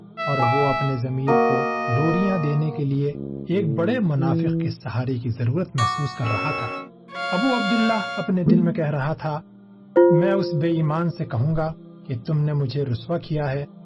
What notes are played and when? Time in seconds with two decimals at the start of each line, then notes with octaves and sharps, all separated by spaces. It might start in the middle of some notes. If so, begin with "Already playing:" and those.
0.19 E5
0.39 G#5 D6
1.28 A#3 F#4 D#5
3.13 C#2
3.53 A2
4.18 E3
5.78 F#4 D6
6.23 B2 D#3 C#4 C#6 E6
7.13 C#5 F5
8.46 E3 G#3 A#3
9.96 F4 C5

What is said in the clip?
اور وہ اپنے ضمیر کو لوریاں دینے کے لیے ایک بڑے منافق کے سہارے کی ضرورت محسوس کر رہا تھا۔ ابو عبداللہ اپنے دل میں کہہ رہا تھا، میں اس بے ایمان سے کہوں گا کہ تم نے مجھے رسوا کیا ہے،